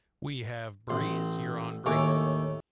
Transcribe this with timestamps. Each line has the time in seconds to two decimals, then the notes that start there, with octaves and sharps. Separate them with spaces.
0.90 A1 C6
1.86 D#2 A2 C#5 G#5 A#5 D6